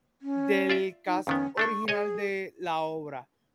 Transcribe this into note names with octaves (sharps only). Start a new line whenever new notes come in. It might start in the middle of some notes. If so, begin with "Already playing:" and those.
C#4
F4 D5 E5
D#4
F2 D#3 B3 C#4
A3 D4 A4 C#6
G#4 C#5 D#5 G#5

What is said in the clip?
del cast original de la obra,